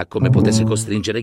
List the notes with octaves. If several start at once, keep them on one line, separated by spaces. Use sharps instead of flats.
C3
A2
G2
A2